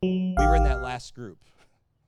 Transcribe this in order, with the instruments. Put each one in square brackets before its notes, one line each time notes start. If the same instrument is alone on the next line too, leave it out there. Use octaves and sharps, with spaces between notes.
[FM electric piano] F#3
[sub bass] A1 [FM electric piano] G4 F5